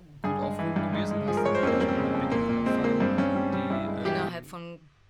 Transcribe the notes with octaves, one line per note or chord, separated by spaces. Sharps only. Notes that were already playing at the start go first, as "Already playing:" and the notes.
G2 G#4
G#3
E3
G2
G#2
G#3
F3 G#4
A#4
G#2 C#5
C5
F2 A#3 C#4
C4
G3 A#3
C4
C#3
F2
A#2 A#3
A#2
G#3 C4
G#3 A#3
G2 C4
G2 C#4
G3
G3
G2 E4
G#3
E3 G4